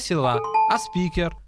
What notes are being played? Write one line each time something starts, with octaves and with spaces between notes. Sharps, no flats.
G#5
A4
C6
A5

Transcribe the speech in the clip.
села. А спикер?